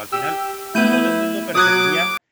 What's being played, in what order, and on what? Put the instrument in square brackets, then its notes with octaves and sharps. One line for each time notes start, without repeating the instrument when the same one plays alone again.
[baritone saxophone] G4 [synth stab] E6
[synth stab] A3 B3 [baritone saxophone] E4 [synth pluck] G6 D#7
[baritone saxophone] F#3 [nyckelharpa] D6 [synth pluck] D#6 F#6 G#6